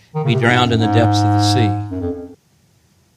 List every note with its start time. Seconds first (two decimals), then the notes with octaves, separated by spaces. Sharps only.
0.15 D#3
0.24 C#3
0.32 C3
0.41 A#2
0.50 G#2
0.64 F#2
0.78 G#2
1.91 F#2
2.01 F2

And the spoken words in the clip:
and be drowned in the depths of the sea.